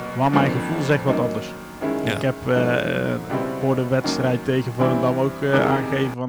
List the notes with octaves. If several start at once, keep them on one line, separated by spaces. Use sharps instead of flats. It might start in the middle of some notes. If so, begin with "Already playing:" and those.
Already playing: C2 B2 F#3 A#3
G1 F2 D3 F3 A#3
F#2 D#3 F#3 A#3 D#4
F#2 D#3 G#3 C#4 E4
G#2 F3 A3 D4
C#2 B2 G3 C4 E4
F#2 D#3 F#3 A#3
G2 E3 G3 C4 E4
E1 E2 C3 D#3 G#3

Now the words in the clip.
Maar mijn gevoel zegt wat anders. Ik heb eh, eh, voor de wedstrijd tegen Volendam ook eh, aangegeven van...